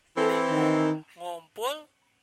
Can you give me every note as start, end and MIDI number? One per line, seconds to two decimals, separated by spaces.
0.17 0.90 52
0.17 0.90 60
0.17 0.37 69
0.50 0.92 51